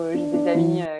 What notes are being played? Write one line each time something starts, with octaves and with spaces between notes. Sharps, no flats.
D4
D4
E3 E4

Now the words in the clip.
j'ai des amis